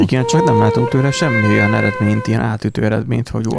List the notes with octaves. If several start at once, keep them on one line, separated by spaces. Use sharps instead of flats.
A#4
C5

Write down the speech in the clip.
Igen, csak nem látunk tőle semmi olyan eredményt, ilyen átütő eredményt, hogy wow.